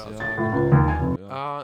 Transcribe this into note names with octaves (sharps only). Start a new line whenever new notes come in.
A6
A2
C#2
D#2
G#5
F1